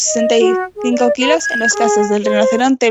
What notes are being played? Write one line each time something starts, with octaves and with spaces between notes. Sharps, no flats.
D#5
F#4
G#4
D5
B4
G#6
G#4
C5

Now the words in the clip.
65 kilos en los casos del rinoceronte